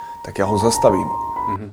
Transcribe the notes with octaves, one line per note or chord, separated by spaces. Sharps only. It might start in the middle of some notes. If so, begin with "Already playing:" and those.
Already playing: A#5
A#5
A5
A#5
C6
A#5
B5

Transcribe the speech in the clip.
tak já ho zastavím. Mm-hmm.